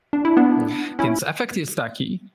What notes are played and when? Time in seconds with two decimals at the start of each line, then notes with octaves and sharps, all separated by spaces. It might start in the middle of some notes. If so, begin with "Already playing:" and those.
0.13 D4
0.25 E4
0.37 B3 D4
0.99 C#4 E4